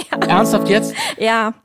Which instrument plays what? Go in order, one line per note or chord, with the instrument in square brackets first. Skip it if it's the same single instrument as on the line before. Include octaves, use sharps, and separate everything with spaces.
[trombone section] E3 A3 C#4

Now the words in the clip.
Ernsthaft jetzt? Ja.